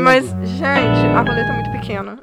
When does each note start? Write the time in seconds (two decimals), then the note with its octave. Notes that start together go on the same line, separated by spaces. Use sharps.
0.21 F#2 F#3
0.76 A#1 D#3 G#3 B3 D4 E5
1.27 G#5
1.65 F#2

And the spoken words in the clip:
Mas, gente, a roleta é muito pequena.